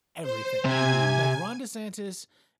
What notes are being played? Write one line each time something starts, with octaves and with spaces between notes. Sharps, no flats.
C5
C3 G#5 G#6